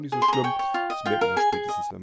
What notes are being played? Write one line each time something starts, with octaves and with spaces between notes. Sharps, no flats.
G#4
C6
G#4 A#5
C#5 G5
C#5
F4
D#5
F4 G5
A#4 F5
G#4 G#5
G#4
D#5